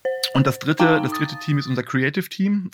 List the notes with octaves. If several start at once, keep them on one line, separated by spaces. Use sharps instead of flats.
C5
D#4 F5 G5 A5 A#5 D6
D#6 A6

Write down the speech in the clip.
und das dritte, das dritte Team ist unser Creative Team.